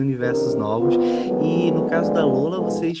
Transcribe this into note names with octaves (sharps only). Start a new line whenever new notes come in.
F2 C3 D#3 C#4 A#4
D#3 B3 C4 F4
D#3 E3 F#3 G#3 A3 B3
A2 F3 G#3 B3 C4 D4
B2 F3 G#3 B3 D#4 A4